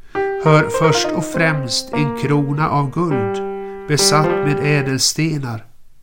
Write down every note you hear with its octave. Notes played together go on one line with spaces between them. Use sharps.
G4
A#4
C5
A#4
F4
D#4
C4
A#3
G3
G3
F3
G3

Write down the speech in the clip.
hör först och främst en krona av guld besatt med ädelstenar